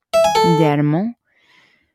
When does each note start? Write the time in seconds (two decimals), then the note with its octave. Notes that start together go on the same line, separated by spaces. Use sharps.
0.14 E5
0.24 G#5
0.35 A4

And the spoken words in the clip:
Idéalement,